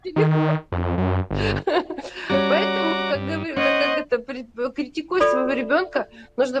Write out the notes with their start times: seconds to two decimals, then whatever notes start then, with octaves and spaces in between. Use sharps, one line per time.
0.16 D#3
0.72 F2
0.98 F#2
1.31 G1
2.29 G3 C#4 F#4 C#5 A#5 D6
3.14 G2
3.56 C#4 C5 D#5 F#5 C#6
5.20 F4 A4 D5 B5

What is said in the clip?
телефон. Поэтому, как, как это, критикуя своего ребенка, нужно